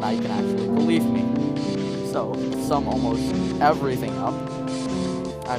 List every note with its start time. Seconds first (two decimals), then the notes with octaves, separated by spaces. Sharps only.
0.03 A#2
0.36 G3
0.69 A#2
1.00 C4
1.33 D3
1.66 G3
1.98 G4
2.31 C4
2.62 D2
2.96 C3
3.28 F#3
3.61 D#3
3.93 C3
4.26 D#3
4.58 C4
4.91 F#3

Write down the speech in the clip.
now you can actually believe me. So, sum almost everything up. I